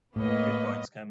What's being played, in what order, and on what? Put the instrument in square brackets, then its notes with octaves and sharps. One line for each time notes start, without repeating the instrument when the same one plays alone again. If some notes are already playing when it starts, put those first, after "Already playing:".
[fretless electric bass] A2 [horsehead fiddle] A#3 B4 [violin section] B3 C#5 D#5